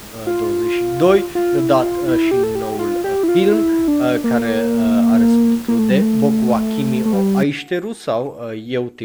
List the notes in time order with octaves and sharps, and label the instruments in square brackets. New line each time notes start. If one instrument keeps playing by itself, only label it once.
[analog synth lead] F4
F4
E4
F4
E4
G4
A4
G4
F4
G4
E4
F4
E4
D4
A#3
A#3
A3
G3
A3
A3
G3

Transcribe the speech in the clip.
22. Uh, ne-a dat uh, și noul uh, film, uh, care uh, are subtitlul de Boku wa Kimi o Aishiteru sau uh, Eu te